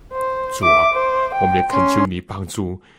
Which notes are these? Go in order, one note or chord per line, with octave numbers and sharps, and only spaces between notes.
C5
E5 D6
C5
G5
C#4 C6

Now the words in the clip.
主啊，我们也恳求你帮助